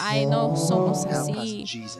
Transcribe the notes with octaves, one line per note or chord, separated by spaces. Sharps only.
C#3
D3
E3
F#3
D3
D3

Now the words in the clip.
ay, no somos así.